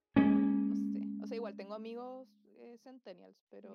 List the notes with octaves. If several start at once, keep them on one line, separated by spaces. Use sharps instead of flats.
G#3 A#3 C#4